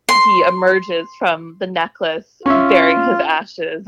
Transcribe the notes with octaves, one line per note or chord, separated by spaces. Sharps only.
C6
C#4 F4 E5